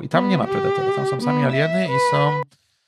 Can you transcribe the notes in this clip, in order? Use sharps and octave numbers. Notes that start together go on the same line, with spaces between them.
B3
G4
B3
E5
B4